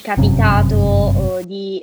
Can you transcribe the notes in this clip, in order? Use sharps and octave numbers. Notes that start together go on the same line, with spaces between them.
G1 F#2 C3 C#4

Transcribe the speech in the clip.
capitato eh, di